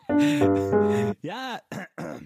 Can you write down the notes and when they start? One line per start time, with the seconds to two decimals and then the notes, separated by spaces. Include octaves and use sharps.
0.09 D4
0.41 G2
0.72 G#3